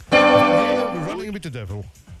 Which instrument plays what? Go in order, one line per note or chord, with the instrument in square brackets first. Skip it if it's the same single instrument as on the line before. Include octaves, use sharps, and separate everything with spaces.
[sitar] G2 B3 D5